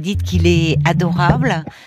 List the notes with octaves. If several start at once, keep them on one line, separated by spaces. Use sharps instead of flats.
F2
F2
D3
D3
F3
D3
E3